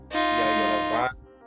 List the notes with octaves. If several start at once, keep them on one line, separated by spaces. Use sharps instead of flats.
D#4 F4